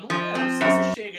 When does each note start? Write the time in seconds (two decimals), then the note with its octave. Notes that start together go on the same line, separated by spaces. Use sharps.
0.10 F3
0.35 C4
0.61 F#2